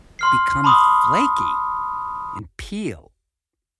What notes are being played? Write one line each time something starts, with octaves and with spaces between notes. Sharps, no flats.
C6 F6 C7
A5 B5 C6 D6 D#6